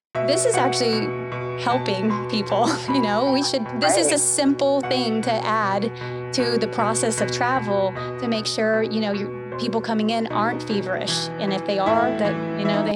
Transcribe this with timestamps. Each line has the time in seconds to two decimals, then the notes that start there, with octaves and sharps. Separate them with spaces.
0.15 B2 E5
0.54 B2 F#5
0.93 B2
1.32 B2
1.71 B2 A5
2.10 B2 C6
2.49 B2 A5
2.88 B2 B5
3.27 B2 G5
3.66 B2
4.06 B2
4.44 B2
4.83 B2 F#5
5.23 B2
5.62 B2
6.01 B2
6.40 B2
6.79 B2
7.18 B2
7.56 B2
7.95 B2 D#5
8.35 B2
8.73 B2
9.14 B2
9.52 B2 C5
9.91 B2
10.30 B2 D#4
10.70 B2
11.08 E3
11.48 E3
11.86 A2 E4
12.25 E3
12.64 E3 E4
12.74 D#4